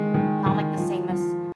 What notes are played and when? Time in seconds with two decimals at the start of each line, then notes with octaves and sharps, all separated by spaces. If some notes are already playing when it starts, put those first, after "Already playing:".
Already playing: D#3 G#3
0.14 D#3
0.46 D#3
0.77 F3
1.09 F3